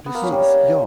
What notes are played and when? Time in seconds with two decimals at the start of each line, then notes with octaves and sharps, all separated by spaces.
0.06 B3
0.15 A#3
0.23 C#4
0.32 G3